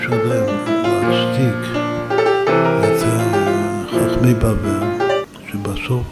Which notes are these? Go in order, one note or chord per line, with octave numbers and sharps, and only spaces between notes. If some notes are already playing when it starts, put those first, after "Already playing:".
Already playing: A#2 F3
A4
C4
D4
E4
F4
A#2 F3
D4
G4
A4
G4
C3 E3 A4
A#4
A4
E4
F4
G4
F4
A#2 F3 E4
E4
F4
G4
D5